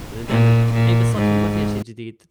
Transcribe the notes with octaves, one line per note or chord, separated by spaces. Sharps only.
A#2
A#2
G#2